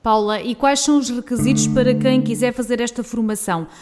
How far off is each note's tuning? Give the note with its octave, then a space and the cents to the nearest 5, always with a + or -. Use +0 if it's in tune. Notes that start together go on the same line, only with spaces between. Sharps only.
D3 +0 A3 -20 D4 +40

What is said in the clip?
Paula, e quais são os requisitos para quem quiser fazer esta formação?